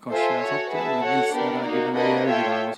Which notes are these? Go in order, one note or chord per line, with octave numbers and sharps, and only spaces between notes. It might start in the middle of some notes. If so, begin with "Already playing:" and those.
F4 A4 C5 E5 G#5
F#4 A4 C#5
G#4 B4 E5 A5
F#4 A4 C#5 F#5
B3 D4 G4 A#4 D5
A#3 D#4 F#4
A#3 D4 F#4 B4 D#5
F4 A4 C#5 E5 G5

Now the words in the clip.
kanskje. sant? Ole Nilsen er der, Gunne Øyehaug er der, og